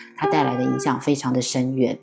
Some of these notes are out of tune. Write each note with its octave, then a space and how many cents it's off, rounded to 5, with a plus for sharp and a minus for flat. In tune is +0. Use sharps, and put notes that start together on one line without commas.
G4 +20 G#5 -45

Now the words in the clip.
它带来的影响非常的深远。